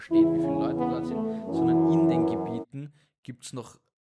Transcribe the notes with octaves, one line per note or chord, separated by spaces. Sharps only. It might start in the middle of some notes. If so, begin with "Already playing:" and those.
E2 C#3 E3 E4
C#4
B3
A3
F#2 E3
E3